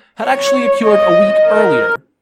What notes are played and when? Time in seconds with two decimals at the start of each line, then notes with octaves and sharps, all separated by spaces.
0.24 C#5
0.84 D#5
1.44 A#4